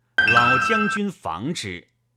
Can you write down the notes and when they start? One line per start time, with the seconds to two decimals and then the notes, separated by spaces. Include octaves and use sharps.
0.18 G6
0.28 E7
0.37 E6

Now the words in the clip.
老将军防之。”